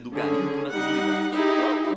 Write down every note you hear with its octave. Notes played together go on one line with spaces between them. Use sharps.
D3 C#4 G#4
G3 D#4 F#5
D#4 E4 G4 G#4